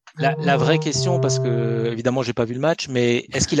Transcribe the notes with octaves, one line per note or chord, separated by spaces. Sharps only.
D#3
D#3
F3
D#3
C3